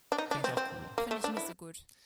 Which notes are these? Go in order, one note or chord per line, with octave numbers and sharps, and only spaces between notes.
D4
D#4
D4
C4
C4
A#3
A3
D4
E4